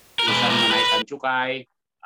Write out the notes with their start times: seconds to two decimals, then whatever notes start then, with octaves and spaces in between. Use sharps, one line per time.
0.19 A#4
0.28 B2 G#3 B4
0.50 A#4
0.71 B4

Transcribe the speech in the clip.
urusan menaikkan cukai,